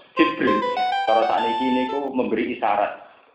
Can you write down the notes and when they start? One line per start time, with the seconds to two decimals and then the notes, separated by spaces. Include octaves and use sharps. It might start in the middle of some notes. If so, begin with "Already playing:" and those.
0.17 C5
0.47 C5
0.62 B4
0.76 F#5
0.91 G5
1.07 G5
1.22 F#5
1.37 A5
1.88 A4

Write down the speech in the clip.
Jibril, cara saat ini ku memberi isyarat.